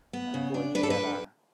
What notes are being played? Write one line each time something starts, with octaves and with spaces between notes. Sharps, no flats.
B3
C#3
D4
D4 B4
A4
D4 B4